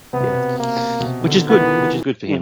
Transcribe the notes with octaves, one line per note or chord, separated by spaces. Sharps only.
C3 B3
B2
C3
A#3
B2
C3
D#3
D3
E3 B3
D#3
E3
F3